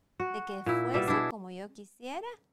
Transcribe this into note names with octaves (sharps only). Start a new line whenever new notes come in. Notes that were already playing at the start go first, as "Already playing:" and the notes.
F#4
A#2 E4
B2 G3 D5 E5
D4 E4 G#4